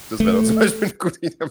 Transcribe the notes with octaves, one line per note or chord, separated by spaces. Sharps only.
A3